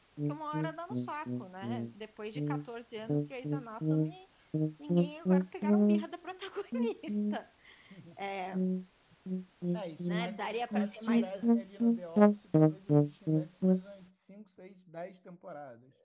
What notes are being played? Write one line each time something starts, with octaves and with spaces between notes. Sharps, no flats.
D3
D#3
B2
B2
A#2
D3
D3
D3
D#3
D#3
F3
F#3
G#3
A#3
G#3
F#3
F#3
F3
F3
G#3
A#3
A#3
A#3
G#3
D#3
D3
D#3
F#3